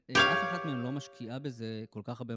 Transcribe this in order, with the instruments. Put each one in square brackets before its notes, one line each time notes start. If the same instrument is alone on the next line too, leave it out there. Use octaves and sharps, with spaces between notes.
[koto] G4 C#5 F5